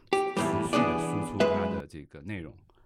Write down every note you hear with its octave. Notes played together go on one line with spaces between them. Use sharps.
G4
E2 A2 G3
E3 B3 D4 G#4 D5
F#2 G#3 B4 E5